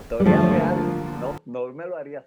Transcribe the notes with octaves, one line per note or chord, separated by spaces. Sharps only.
G3
D3 F3 A3
A#3
F3